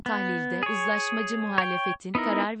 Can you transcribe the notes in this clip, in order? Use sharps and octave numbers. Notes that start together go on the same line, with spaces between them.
B3
G#4 C#5
C#5 G5
B3 D#4 E4 A#4